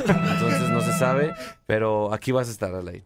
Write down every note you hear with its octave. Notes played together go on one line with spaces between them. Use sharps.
E3 F#3 G3 E5